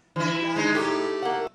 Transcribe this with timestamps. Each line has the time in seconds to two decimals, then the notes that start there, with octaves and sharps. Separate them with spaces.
0.16 E3 E4
0.56 G#3 D#4 C5
0.75 A2 D#4 G4
1.22 A#3 F#5